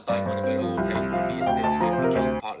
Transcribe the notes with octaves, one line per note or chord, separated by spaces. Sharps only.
G2 D5
G2 C5
C4
F3
C2
C2
F3 F5
C3
F5
D2 G5
D2 A5
F3 A#5
C3 C5
A#4
D2 C5